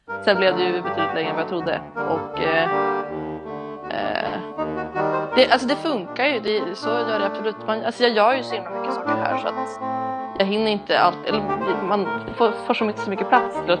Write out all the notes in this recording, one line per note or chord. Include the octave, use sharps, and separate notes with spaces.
G2 A#4
A#4
D3 F#3 A3
G2 G4
G4
F#4
D3 F#3 A3
D#4
D2 F#4
D3 G3 A#3 A#4
A4
D2 A4
G4
F#4
G4
D3 G3 A#3
D#2
D3 A3
D#2 F#4
D4
D3 A3
D#2 D#4
F#4
D#3 G3 F#4
C5
D#2 A#4
A4
D#3 G3 G4
F#4
A#2 D4
C4
A3
C4
A#2 D4
A3
A#2
G3 A#3
A#2 D#4
F#4
G3
A#3
C4
A2 D4
C4
A3
C4
A2 C4
A3
D2
D3 A3
D2 D4
G4
C5
D3 A3 A#4
C5
A2 A#4
C5
G3 A#3 A#4
A2 C5
A#4
G3 A#3 A4
G4
D#2 D#4